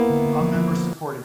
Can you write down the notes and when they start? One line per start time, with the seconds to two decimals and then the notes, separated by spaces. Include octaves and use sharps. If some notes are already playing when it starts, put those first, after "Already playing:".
Already playing: A#3 B3 E4
0.10 D3
0.25 D3
0.41 F3
0.56 F3
0.71 F3